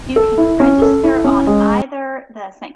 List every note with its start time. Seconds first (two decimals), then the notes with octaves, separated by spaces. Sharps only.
0.16 A4
0.38 E4
0.60 C#4
0.82 A4
1.03 E4
1.24 C#4
1.47 G#3